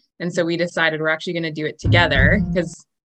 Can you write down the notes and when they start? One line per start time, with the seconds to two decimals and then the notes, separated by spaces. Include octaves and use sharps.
1.85 A2 C4
2.15 E3 F3